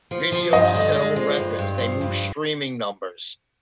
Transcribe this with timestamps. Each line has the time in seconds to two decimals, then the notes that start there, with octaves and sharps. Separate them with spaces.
0.11 F3
0.32 F3
0.53 G2 D#5
0.75 D3
0.95 G#3
1.16 F3
1.38 G2
1.59 G2
1.79 F3
2.01 G2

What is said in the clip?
videos sell records, they move streaming numbers.